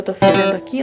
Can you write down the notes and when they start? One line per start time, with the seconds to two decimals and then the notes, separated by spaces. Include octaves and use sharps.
0.22 G3
0.28 E3
0.34 G3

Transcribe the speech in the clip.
estou fazendo aqui?